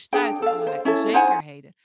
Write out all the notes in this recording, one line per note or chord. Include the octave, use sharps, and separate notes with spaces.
D4 G#4 G5
A4 F5
C5
C#4 E4 A4
D#4 C5 F#5 G#5